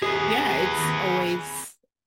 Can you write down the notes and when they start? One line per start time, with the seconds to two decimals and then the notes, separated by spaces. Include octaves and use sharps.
0.02 G4 G#4 B4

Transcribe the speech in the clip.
Yeah, it's always